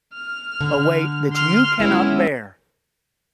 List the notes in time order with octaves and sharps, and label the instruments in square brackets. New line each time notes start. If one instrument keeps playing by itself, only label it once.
[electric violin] F6
[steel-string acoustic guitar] D3
[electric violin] C6 F6
[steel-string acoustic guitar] G#3 B3 C#4 [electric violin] E4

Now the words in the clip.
a weight that you cannot bear,